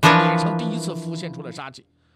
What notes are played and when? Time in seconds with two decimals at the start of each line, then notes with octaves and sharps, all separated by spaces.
0.03 E3 F3 D4 A#4 B4 C#5